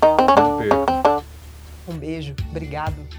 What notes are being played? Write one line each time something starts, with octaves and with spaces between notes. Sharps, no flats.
D#3 D#4
C4
C#4
D3 D4
C#3 C#4
C4
D3 D4